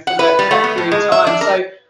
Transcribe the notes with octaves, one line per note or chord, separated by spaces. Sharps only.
F#5
B4
G3
A3
B3
A2
G#3
E5
D4
A#4